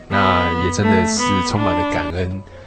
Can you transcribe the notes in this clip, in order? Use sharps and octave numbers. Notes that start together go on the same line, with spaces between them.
B3
A3
B3
D4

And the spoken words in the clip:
那也真的是充满了感恩